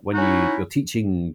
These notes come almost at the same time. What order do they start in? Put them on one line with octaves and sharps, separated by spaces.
D#4 F#4 C#4 E4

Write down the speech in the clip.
when you you're teaching